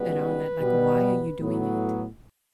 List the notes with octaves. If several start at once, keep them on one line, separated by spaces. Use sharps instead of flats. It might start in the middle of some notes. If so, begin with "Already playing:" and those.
Already playing: C#2 B2 G3 B3 B4
B2 G3 B3
A2 F#3 B3